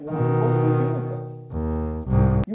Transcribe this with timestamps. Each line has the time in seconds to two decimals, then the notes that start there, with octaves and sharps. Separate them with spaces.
0.10 B2 D#3
1.52 D#2
2.08 C2 G#2